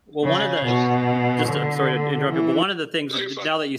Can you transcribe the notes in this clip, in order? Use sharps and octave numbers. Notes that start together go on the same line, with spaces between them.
C#3
B2
D3
E3